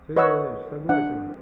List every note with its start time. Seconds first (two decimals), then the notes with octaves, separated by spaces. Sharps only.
0.16 B4 C#5 D#5 F#5 C#6 E6
0.89 D4 F#5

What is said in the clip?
Сергей Владимирович, согласен